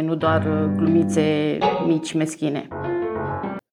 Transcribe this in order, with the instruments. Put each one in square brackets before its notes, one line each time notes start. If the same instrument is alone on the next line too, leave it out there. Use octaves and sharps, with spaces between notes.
[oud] G2 B2
[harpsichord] F#3 F#4 G#4 A#4 B4
[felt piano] F#1
F4
A3
F#1
F#2
G3